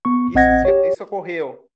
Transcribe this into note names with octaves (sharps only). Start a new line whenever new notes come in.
B3 C#6
A1 C4 D#5 F#5 G#6 A#6
G4 C#5